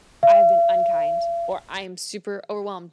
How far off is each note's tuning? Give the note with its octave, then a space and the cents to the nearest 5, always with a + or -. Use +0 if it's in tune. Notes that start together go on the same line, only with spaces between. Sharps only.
F5 -45